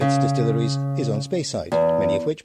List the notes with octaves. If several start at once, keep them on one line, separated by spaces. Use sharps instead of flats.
C#3
E2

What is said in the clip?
its distilleries is on Speyside, many of which,